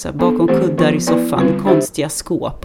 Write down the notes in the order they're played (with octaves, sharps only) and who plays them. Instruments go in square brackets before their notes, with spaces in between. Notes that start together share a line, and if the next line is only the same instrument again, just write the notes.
[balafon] B3 D4 A4
E3 A3 C4 G4 C5
F3 B3 F4 B4
B3 E4 B4 D5
D3 G3 C4 F4 B4
D4 G4 C5 E5